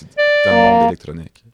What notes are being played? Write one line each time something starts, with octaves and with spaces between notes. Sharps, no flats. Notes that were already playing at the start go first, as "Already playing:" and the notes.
D5
A#3